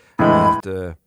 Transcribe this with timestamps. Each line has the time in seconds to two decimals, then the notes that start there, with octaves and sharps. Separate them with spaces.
0.19 A2 E3 G#3 B5